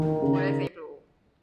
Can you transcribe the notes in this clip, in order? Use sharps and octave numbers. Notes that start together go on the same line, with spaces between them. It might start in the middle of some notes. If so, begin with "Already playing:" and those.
Already playing: D#3
C#3